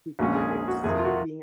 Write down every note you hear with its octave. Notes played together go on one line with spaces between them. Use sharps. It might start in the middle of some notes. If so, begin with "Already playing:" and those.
A#1 A#2 G#3 C#4 F#4
G#4
G#4
F#4
F2 C3 D#3 G#4
F4
F#4